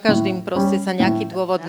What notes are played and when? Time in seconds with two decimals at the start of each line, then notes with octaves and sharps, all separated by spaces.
0.09 A2
0.55 G3 C#4
1.00 A2